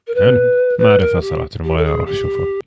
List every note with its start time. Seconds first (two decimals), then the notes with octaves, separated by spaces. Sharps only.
0.07 A#4
0.14 B4
0.78 B4
1.00 A#4
1.21 G4
1.64 G4
1.77 A4
1.85 G#4
2.06 G4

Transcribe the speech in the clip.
حلو. ما أعرفها صراحة نبغى نروح أشوفها.